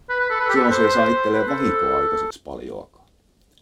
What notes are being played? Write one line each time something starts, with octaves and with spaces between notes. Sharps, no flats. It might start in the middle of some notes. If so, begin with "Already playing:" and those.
B4
B4
A4
B4
G4
A4
B4
C5
B4
A4